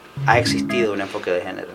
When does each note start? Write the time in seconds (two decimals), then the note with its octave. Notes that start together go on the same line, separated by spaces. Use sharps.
0.17 C#3
0.32 F#2 A2 C#4
0.45 D3 G#3 C#4 E4
0.69 G#3 E5 D#6 G#6 C7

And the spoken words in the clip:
ha existido un enfoque de género?